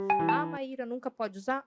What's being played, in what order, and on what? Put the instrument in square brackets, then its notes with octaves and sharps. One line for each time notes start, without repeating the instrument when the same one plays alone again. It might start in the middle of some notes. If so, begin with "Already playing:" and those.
Already playing: [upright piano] G3
[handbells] G#5
[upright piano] E3
[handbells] A5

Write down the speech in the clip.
Ah, Maíra nunca pode usar?